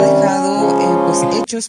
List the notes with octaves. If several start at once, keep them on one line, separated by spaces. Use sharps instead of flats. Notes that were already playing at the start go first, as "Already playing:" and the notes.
Already playing: C3 D#3 G3 C#4
C#3 F3 G#3